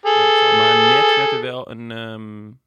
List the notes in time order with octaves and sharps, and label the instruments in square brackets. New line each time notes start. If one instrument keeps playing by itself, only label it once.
[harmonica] G#4 A4